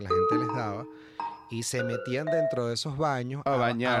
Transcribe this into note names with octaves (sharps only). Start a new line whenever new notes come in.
A4
D#4
A#5
A#5
C5
B4
E5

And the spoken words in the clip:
la gente les daba. Y se metían dentro de esos baños A bañarse.